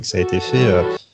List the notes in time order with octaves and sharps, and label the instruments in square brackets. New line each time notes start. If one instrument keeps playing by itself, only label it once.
[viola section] F#4 A4
E3 G3 C#4